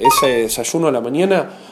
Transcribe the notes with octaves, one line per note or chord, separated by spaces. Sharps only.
A#5
D#6
C#6
A5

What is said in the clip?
Ese desayuno a la mañana